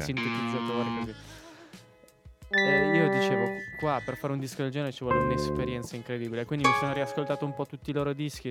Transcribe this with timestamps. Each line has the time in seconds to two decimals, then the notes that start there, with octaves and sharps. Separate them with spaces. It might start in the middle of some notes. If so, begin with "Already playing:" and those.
0.18 A#2
2.54 G3 A6 B6
5.11 D2 C5
6.64 G#4 C#5 D6